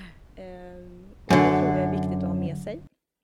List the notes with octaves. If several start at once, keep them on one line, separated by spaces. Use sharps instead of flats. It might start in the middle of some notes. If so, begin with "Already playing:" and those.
F#2 D3